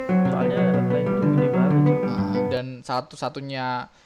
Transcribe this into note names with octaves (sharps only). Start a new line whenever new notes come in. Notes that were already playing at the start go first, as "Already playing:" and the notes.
Already playing: C4
F#3
C3
B3
F#3
B2
B3
G3
D3
B3
F#3
D3
B3
G3
G2
B3